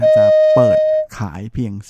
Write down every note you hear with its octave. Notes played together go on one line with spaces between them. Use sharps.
D#5